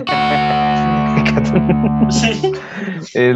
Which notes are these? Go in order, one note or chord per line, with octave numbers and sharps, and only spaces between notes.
D2 F#4